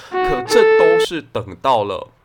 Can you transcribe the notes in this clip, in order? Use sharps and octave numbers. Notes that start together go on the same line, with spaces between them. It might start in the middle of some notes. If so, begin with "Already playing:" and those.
F#4
A4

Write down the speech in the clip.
可这都是等到了